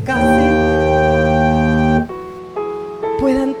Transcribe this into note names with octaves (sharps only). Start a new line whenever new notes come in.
D#2 G5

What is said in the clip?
casen, puedan